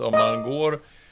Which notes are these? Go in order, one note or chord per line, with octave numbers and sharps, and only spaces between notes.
D#5 D6 D#6